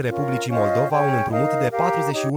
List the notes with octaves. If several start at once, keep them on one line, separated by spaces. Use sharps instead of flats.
C#4 F4 A#4
C#4 F4 C5 D#5
C#4 G#4 C#5 G5
D#4 A#4 F5
G4 A#4 F5 A#5
D#4 G4 C#5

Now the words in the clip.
Republicii Moldova un împrumut de